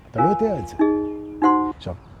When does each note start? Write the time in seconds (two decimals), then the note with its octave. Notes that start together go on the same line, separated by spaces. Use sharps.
0.18 F4 A#4 C#5 F5 G#5
0.79 D#4 G#4 D#5
1.42 D#4 F#4 C5 F#5 C6